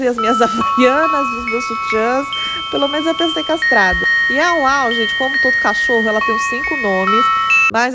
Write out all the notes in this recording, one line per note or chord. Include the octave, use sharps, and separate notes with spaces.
E6
C#6
C#6
C#7
C#7
G7
G7
G7
A#6
A#6
C#7
G7
A#6
A#6
C#6
C#7
E6
E7